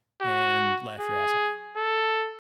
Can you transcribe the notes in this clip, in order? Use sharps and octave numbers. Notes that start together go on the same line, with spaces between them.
F#4
G#4
A4